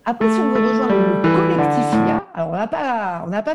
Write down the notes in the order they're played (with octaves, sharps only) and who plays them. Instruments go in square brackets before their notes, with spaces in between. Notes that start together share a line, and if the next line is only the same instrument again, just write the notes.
[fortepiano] A3
A3
G3
E3
D3
A2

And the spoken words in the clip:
Après, si on veut rejoindre le collectif IA, alors on n'a pas, on n'a pas